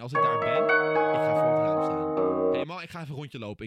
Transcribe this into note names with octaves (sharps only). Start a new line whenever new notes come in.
D#3 C#5
E5
D#3
F#5
D#3 G#5
D#4
C4
F#2